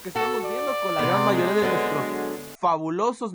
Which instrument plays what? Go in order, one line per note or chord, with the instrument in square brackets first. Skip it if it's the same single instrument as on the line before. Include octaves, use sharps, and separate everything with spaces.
[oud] F#4 [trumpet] A4
[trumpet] D5
[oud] C3 B3
[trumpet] G#3
[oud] D3 F#3 B3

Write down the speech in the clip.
que estamos viendo con la gran mayoría de nuestros fabulosos